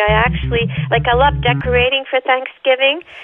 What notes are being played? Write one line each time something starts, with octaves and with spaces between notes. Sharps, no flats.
C2 D#3
E3
C2 D#3 F3
C3
F3
C3 E3 F#3
C3 D#3
C2 D3
C2 D#3
C#3
C#3
D2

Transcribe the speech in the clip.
I actually like I love decorating for Thanksgiving,